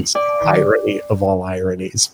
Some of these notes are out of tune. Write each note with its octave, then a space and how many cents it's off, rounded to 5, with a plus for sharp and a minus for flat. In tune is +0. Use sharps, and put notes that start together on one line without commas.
D5 +0 G#5 -45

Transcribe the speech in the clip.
is irony of all ironies.